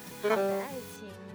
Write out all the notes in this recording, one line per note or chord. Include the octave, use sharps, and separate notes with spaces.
G#3
A3
G3